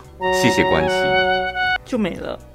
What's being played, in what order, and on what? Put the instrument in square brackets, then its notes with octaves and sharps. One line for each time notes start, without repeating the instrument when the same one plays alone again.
[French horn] F#3 [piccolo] A#5
[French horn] F#3
[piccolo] G#5
F#5
F#5